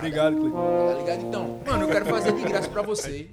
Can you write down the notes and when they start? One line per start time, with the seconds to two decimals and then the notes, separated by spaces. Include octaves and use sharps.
0.21 D#4
0.52 B2 F3
1.04 A#2
1.71 D#4
2.07 B2 G3 F4
2.39 D#3 E3 F#3 G#3 A3 C4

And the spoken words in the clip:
Obrigado, Cleiton. Tá ligado? Então, mano, eu quero fazer de graça pra você.